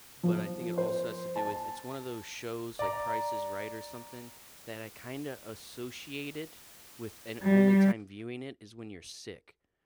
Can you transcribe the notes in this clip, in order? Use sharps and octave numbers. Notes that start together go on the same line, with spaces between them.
F3
C5
A5
D5 A#5
G3